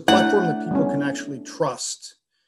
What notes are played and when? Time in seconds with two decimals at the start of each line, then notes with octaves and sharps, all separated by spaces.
0.08 A3 D4 E4 C#5 F#5
0.71 G3 B3 C#4